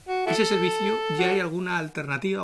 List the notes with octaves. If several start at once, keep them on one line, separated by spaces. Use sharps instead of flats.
F#4
E4 F#4 A4
F#4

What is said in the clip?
ese servicio ya hay alguna alternativa